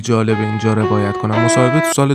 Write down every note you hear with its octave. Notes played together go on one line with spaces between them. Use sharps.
G#4
F#4
E4